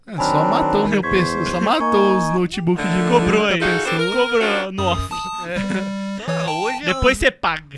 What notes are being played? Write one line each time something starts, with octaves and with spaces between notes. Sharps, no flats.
D#3 F#3 C4 D4 G#5 B5 F6
E2 C5 C#6 G#6 B6
A#3 D#4 G#5 C#6
D3 D#3 A3
G#3 D#4 F4 F#4 G#4 A4
B3 D4 F#4 G4 A4 C5
A#4
C#4 D4 F4 F#4 A#4 C5
F#2 D#6
A5 D#6
G3
E3 C#5
G5 A5
E6